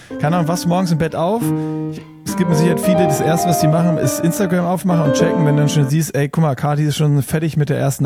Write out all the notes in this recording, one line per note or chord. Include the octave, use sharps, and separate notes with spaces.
C4 C5
D4
D4
D#3 D#4
G3 G4
C5
A#3 A#4
D#4 D#5
G4 G5
F4 F5
G4 G5
F4 F5
F5
D#4 D#5
D#4 D#5
D4 D5
D4 D5
C4 C5
A3 A4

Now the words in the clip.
keine Ahnung, was morgens im Bett auf, es gibt mit Sicherheit viele, das erste, was die machen, ist Instagram aufmachen und checken, wenn du dann schon siehst, ey, guck mal, Kati ist schon fertig mit der ersten